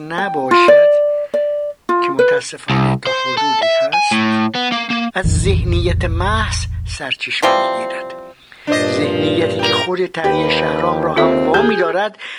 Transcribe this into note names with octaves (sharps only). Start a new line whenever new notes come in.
G5
F4
D5
D5
F4
B4
C2
C5
A4
E5
G#5
A2
B3
A#3
A#3
E1 A1 F2 D#3
E3 F3 G3 C4
G2 A#2 D4 C5 D#5
F3
G4 A#4
D#2 G4 B4
D#2 C4 F4 A4 E5
G4 G#4 G6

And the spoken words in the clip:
نباشد که متاسفانه تا حدودی هست از ذهنیت محض سرچشمه می‌گیرد. ذهنیتی که خود تقیه شهرام را هم وامی دارد